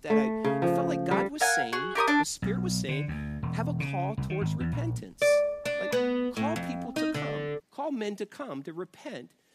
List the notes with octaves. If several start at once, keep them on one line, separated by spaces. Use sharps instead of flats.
A3
C#3
F3
G3
A#4 F5 F#5 G#5
F#4 G#4
G4 A#4 C#6 D#6
D4
B1
D3
D2
E1
C#3
C2
D#3
G#1
E2
A#1
D5
D4
B3
A2
F2
D#4
D3